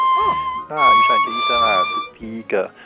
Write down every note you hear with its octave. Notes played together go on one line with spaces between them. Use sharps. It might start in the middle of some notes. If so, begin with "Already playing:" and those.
Already playing: C6
C#6
D6